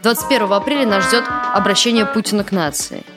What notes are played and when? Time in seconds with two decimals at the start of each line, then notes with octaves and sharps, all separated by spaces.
0.17 D#4 C5
0.75 D#5 E5
0.90 C4 B5
1.24 B3
1.47 B5
1.96 C#4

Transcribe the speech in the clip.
21 апреля нас ждет обращение Путина к нации.